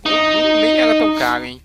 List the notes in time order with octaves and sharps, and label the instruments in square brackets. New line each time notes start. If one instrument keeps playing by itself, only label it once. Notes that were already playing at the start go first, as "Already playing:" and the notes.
[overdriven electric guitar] D#4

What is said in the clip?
Um, um nem era tão caro, hein?